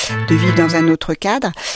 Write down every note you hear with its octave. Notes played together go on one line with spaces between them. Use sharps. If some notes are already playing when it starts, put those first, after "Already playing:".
A2 A4
A2 B4
C5
E3 B4
E3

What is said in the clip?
de vivre dans un autre cadre.